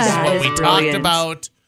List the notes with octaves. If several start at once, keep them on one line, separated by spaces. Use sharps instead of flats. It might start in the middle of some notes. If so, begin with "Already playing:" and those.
G3
F#3
D3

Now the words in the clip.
This is That what is we brilliant. talked about.